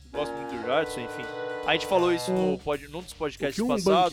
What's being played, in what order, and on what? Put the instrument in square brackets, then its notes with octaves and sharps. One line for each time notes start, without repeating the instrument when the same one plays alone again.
[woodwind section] A#2 C#4
D3 D#3 B4
B2
[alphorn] F#3